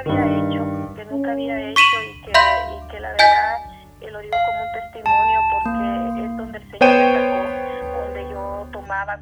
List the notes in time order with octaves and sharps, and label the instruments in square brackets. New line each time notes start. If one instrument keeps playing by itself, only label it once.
[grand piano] G2 D#3
[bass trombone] C#4
[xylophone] C#6 B6 D#7 E7 F#7
E5 F5 B5 C6 G6 B6
D#5 G#5 G6 B6
[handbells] F5
A5
A#3
[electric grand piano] B3 C5 C#5 G5 D#7 E7